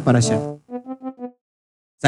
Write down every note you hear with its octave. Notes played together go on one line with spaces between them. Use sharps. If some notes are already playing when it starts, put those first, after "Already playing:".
D3 A3
B3
C4
C4
B3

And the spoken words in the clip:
para allá. Se